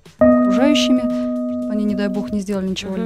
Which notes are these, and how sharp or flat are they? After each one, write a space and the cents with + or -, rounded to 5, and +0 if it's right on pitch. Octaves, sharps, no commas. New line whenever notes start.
B3 +0 D#5 +0